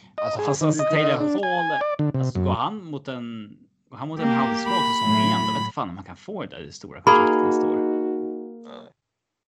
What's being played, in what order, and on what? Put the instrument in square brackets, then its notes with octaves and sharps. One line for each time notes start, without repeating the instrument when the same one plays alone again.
[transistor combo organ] D#5
G#4
D#3
D#5
D4
G#5
D5
D3
C3
F#2
[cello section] A#3 G4
[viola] B5
[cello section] A2 F#3
[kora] A#3 G#4 [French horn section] D#4 F#4 [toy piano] B5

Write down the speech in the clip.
Alltså, Fast han alltså skulle kunna- Taylor Hall, alltså går han mot en går han mot en halvsvag säsong igen, då vet fan om man kan få det där stora kontraktet nästa år. Nej.